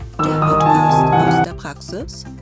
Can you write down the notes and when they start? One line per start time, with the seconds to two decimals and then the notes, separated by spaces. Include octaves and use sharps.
0.19 D#3 E6
0.42 D#3 D#6
0.60 G#5
0.66 D#3 A5
0.89 C3 G#5
1.13 E3 F#5
1.28 F#5